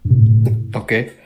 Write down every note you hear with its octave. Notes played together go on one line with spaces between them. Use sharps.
G2
C3
A2